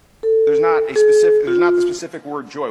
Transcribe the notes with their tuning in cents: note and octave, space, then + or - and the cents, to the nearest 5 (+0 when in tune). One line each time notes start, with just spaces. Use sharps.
A4 +15
G#4 +40
F4 +15